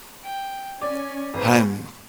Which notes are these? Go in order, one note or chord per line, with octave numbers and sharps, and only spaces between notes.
G5
C#4 D5 G#5
G#1 B4 C5 D#6